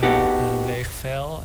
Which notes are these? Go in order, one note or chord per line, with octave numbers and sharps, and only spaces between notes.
B3 D#4 F#4 G4 A4